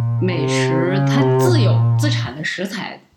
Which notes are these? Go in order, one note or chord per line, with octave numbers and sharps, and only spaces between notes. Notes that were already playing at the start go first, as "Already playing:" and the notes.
Already playing: A#2
C3
C#3
C3
A#2